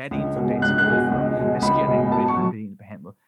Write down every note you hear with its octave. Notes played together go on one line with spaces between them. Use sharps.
C#2
B2 G#3
C#2 F#6
F#6
B2 G#3
C#2
B2 G#3
C#2 B5
B2 G#3
B2 A5
C#6
F#3